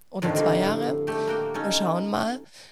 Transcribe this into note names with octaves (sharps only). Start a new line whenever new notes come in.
F2 A2 D3 D#3 F3
F2 G3 A#3
A2
A3 G4
A#3 F#4 G5
C#4 D#4 A4